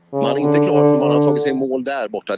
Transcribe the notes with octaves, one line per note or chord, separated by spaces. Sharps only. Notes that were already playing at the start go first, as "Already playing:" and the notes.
C#3
D3
D3
D3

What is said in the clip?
man är inte klar för man har tagit sig i mål där borta.